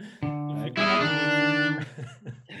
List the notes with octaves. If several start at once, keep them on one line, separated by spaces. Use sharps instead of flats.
D3
G3 E4 G#4
D3 D#3 D4